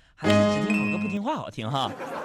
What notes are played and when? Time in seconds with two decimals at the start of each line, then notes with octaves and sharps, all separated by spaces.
0.24 G#2 G#3 G#4 D#5
0.70 D#7 E7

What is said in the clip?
还是只听好歌不听话好听哈，